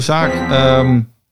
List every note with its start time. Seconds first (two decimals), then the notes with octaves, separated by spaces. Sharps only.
0.20 E2 F3 C4 B6